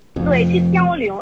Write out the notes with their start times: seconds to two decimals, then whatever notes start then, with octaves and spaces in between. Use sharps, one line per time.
0.16 F1 F2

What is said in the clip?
对，去交流。